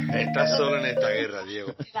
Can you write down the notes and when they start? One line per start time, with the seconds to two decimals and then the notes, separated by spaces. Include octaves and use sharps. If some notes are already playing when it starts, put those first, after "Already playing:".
Already playing: D#3 A#3 D4
0.09 F5
0.27 F5
0.39 D#5
0.68 D5
0.97 C5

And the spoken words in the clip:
Estás solo en esta guerra, Diego.